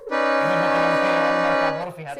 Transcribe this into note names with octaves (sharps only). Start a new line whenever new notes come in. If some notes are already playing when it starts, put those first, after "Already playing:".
C#4 D#4 B4 D5